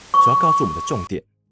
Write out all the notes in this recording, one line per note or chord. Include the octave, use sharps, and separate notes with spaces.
C#6